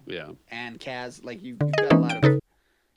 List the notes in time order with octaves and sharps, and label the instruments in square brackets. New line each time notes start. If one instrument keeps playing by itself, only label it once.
[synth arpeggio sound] D3
G#4 D#5
E3 G#3 A#3 C4 C#4 D#4
G5 D7
C#3 D#4 A4 B4